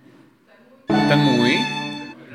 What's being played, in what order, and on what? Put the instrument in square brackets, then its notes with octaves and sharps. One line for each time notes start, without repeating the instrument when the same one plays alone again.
[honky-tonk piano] D3 [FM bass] G#3 [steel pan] E4 F#5 [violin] A5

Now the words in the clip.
Ten můj?